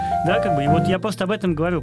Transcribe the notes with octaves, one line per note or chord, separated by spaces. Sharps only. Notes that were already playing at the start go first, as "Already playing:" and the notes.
Already playing: G2 F3 G5
F5
F5
D5
F5
G2 D3 F3 F5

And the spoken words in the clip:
Да, как бы, и вот я просто об этом говорю.